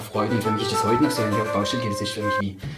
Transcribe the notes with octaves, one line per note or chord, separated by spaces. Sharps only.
G4
B4
A4
G4
A4
A4
B4
D5
C5
D5
C5
C5